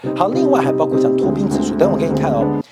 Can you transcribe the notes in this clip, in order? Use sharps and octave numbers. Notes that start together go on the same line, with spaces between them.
C3 G3 C4 D#4
C3 G3 C4 D#4
C3 G3 C4 D#4
C3 G3 C4 D#4
D2 D3 G#3 C4
D2 D3 G#3 C4
D2 D3 G#3 C4
D2 D3 G#3 C4
D3 G#3 B3 D4